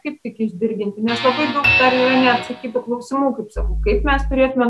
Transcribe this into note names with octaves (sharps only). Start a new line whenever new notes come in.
A#3 F4
F#3 D#4 E7
G#1